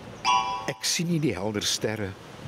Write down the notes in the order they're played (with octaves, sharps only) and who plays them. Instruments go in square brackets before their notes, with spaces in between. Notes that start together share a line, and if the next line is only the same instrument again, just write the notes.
[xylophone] G5 A5 B5 C#6 F7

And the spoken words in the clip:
Ek sien nie die helder sterre